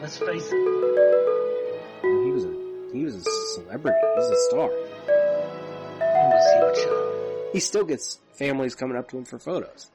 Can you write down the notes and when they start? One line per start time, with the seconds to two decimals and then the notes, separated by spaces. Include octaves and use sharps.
0.21 A4
0.52 F#4
0.66 A4
0.83 B4
0.97 D5
1.13 B4
1.27 A4
2.04 F#4
3.26 A4
3.87 E5
4.03 A4
4.17 B4
4.32 B4
5.08 D5
6.01 E5
6.15 F#5
6.31 E5
6.46 D5
6.62 B4
6.77 A4
6.91 A4